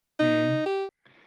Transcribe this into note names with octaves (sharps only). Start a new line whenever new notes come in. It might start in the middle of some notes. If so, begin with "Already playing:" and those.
D#4
G4